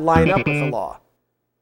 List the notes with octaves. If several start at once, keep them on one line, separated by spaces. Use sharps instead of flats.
E2
D3
A#2
D3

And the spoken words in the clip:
line up with the law.